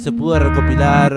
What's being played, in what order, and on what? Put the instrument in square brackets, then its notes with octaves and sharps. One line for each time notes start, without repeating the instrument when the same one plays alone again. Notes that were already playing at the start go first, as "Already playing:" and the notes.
Already playing: [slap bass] A#3
[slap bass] D#2 [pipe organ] D#4
[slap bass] D#3 G3 A#3 [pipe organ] D#4